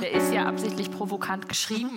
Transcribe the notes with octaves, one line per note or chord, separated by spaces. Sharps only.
F#3 C#4 D4 F#4